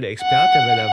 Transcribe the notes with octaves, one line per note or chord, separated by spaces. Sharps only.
F#5